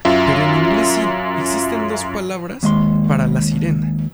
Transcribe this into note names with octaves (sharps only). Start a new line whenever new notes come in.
F#2 F4 E5
D#2 G#3 E5 C6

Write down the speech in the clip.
pero en inglés sí. Existen dos palabras para la sirena.